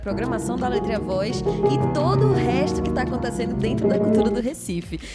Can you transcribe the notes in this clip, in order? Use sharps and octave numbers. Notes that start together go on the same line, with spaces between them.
C2
C#2
F#3
C#2 F#4
F#3 G#4
F#4
D#2
E1
E1 F#4
E1 G#4
C3 G#4
E2
C3
C3
D#2 F#4
F#3
D#2
D#2
C#2
C#2
F#3
C3
A2 E4
F#3 G#3
A2 G#3
A3
G#4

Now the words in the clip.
programação da Letra e a Voz e todo o resto que tá acontecendo dentro da cultura do Recife.